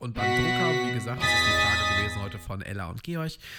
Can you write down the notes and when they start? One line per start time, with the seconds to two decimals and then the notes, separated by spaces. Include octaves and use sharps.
0.15 B2 F#4 F#5 B6
1.19 E2 D#5 G#5 D#6 A6 B6